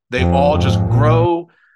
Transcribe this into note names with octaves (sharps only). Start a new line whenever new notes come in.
F2
F2 G#2
B1 A#2